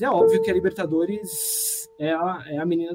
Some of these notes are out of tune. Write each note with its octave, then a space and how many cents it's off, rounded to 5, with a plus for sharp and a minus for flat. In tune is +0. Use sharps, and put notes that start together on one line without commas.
A4 +30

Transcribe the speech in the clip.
é óbvio que a Libertadores é a, é a menina